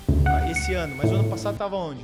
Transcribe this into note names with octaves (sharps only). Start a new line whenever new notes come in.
D2
F#5
C#7
A2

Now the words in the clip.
esse ano, mas o ano passado estava onde?